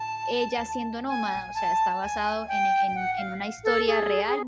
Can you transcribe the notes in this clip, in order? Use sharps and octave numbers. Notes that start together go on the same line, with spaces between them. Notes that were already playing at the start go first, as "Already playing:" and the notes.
Already playing: A5
G#5
A5
G#5
G5
F#5
F5
A4
G#4
G#4